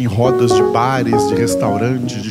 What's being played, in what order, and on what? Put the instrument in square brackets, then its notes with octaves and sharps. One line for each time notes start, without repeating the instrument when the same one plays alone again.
[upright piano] A#3 F#4
F#4
A#3 G#4
F#2
G#4
F#2 A#4
C#5
B2 F5
B2